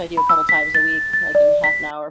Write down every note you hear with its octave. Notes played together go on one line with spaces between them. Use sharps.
B5
E6
B6
A6
A6
D5
B6